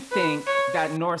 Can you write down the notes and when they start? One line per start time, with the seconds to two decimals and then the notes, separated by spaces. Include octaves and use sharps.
0.11 B4
0.47 C#5